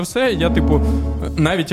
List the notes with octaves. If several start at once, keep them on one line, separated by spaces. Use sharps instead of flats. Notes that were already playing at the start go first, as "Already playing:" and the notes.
D2 A2 A3 A#3 C#4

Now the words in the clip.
все, я, типу, навіть